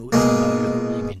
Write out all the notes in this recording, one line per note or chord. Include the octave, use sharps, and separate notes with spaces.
B2 G#3 A#3